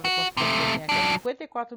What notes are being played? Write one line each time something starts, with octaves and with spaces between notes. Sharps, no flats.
F#4
C3 A3
F#3 D4